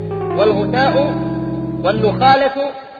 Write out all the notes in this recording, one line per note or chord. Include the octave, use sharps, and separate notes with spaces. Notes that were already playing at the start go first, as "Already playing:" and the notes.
Already playing: G#1 G#2 E3 F#4 G#4
G4
F#4
F4
E4
C2 C3 F3 G#3 D#4
E4
B1 B2 F#3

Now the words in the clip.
والغثاء والنخالة